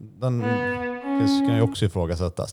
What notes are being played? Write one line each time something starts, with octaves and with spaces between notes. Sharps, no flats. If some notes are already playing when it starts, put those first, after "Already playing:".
B3
C#4